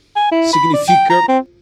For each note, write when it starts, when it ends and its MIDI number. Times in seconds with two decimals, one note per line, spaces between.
0.16 0.29 80
0.32 0.53 64
0.53 0.73 83
0.73 0.83 74
0.88 1.07 79
1.10 1.26 82
1.28 1.38 60